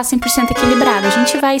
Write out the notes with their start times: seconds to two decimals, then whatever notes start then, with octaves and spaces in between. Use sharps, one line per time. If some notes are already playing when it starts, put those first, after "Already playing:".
0.22 F5 C#6
0.55 C#4 G#4 B4 D#6 G#6
1.03 C5 D5 A5 F#6